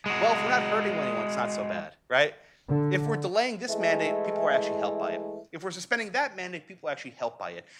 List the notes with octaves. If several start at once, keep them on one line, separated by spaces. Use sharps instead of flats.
G#3 F#4
D3
E3 G#3 A3 E4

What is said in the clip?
well, if we're not hurting anyone, it's not so bad, right? If we're delaying this mandate, people are actually helped by it. If we're suspending that mandate, people are actually helped by it.